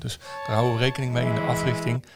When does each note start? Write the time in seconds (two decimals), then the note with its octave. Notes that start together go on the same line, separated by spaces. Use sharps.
0.25 C#5 A5
1.11 E3 G#3 E4